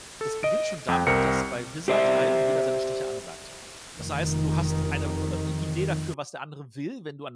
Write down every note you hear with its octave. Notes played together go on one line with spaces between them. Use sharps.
A4
D#5 D7
F2 G5
C2 C4 A#4 C#7
G4 C5 D5 E5
F1 D#3